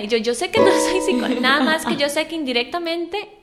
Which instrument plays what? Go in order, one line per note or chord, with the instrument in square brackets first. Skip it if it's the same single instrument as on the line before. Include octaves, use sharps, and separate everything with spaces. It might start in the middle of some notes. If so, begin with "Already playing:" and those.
[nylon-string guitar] D#4 B4 C#5